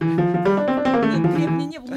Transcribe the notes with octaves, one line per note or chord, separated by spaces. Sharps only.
E3
F3
F3
G3
D4
C4
D4
C4
A#3
A3
E3
F3
E3
E3